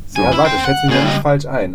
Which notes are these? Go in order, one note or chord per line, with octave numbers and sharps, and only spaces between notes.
G#5
E4
C5 G5
F#5
A2 G#4
G3 D#5